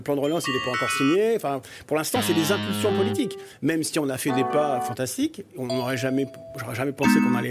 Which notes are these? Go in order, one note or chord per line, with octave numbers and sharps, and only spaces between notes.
G7
C#6 D6 A#6 B6 F7
E6 F#6 A#6 B6 C#7
E6 F#6 D#7 F#7
G#2
G4
A3 B3 F#4
D5
E5
G#3 B3 D#4 A#5 E7